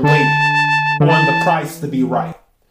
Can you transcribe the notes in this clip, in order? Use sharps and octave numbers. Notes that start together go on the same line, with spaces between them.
D3 A5
D3
E3 A5